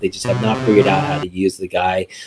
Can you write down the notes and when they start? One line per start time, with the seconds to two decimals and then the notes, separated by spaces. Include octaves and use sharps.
0.24 B2
0.55 C3
0.82 C#3
0.86 D3